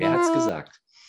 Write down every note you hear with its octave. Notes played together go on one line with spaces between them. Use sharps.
E4
F4
E4